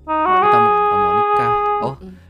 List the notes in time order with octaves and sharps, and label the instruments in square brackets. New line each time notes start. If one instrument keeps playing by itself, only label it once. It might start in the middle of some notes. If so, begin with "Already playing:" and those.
[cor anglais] D#4
F#4
G#4